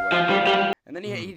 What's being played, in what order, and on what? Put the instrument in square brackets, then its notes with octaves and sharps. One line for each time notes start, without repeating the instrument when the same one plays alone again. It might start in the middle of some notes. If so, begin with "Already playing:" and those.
Already playing: [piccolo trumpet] F5
[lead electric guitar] F3
G3
G3